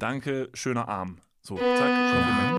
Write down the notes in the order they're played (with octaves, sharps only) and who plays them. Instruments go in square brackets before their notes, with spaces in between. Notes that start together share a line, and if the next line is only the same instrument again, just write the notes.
[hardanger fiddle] B3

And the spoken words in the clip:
Danke, schöner Arm. So, zack, Kompliment. Arm?